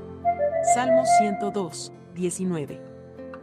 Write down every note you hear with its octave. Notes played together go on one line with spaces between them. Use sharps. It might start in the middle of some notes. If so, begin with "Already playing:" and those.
F5
D5
E5
F5
E5
F5